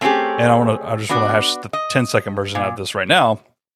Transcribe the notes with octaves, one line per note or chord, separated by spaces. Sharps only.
A3 C4 C#4 E4 G4 G#4
B3 D4 F#4 D5
D#5
A#2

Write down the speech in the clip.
And I want to, I just want to hash the 10 second version out of this right now.